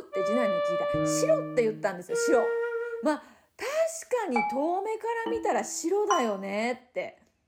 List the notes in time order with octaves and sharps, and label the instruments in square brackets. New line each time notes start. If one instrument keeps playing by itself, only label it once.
[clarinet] D5
[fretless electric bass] D#3
[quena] A#4
[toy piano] G#5
E4
C6